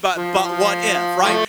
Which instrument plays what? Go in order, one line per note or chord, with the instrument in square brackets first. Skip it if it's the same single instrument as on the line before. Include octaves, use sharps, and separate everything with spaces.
[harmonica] F3
F3
F3 A3